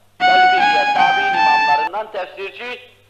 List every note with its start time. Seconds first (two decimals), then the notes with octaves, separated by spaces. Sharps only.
0.21 F#5
0.59 G#5
0.98 G5
1.36 A5